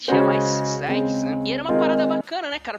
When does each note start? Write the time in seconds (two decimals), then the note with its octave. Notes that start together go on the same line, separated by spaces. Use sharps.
0.08 C#3 G#3 C#4 F#4 C5
0.88 C#3 G#3 C4
1.69 D#3 G#3 C4 F4